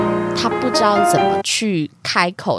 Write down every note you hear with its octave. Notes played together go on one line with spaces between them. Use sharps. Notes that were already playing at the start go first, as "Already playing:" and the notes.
Already playing: A#1 A#2 F3 G#3 D#4 D#5
G#4
D#4 D#5
F4 F5
G3 G4 G5